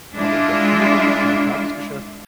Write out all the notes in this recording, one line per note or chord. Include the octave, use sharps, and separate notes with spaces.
G#3 D4 E4 F4